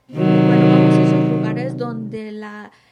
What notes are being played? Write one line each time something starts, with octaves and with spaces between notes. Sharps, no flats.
C3 D#3 F#3